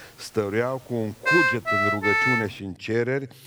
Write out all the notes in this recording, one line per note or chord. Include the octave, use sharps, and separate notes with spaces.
C5
E5
A4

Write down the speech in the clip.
stăreau cu un cuget în rugăciune și în cereri,